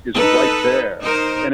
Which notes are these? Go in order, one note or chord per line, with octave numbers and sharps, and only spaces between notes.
D#4 A4 B4
D#4 A#4 C5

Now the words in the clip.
is right there. And